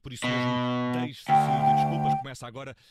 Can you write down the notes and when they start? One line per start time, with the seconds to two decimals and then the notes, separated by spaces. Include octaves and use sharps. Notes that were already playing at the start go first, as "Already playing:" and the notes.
0.24 B2
1.29 D2 G5